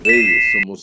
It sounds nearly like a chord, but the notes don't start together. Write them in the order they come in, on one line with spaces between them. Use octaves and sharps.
E7 B6 D#7 C7